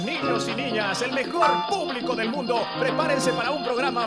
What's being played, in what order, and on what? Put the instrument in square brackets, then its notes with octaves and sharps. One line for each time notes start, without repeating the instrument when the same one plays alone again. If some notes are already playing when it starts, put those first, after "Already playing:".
[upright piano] C#3 C#5 D#6 E7
A5 B5 D6 E6 F#6
[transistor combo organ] D#3 C4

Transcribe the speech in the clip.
niños y niñas, el mejor público del mundo. Prepárense para un programa